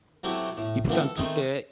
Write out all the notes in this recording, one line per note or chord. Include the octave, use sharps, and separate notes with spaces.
F#3 A3 C4 E4 F#4 G4
A2
A#2 D3 E3 F3 G3 C4
A4
D#3 A3 C4 D#4 G#4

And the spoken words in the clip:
E, portanto, é